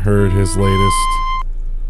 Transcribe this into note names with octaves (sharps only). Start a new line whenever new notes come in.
E4
C6